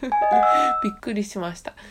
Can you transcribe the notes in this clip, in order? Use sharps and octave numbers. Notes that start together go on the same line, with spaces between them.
G#5
D#5
F#5
E6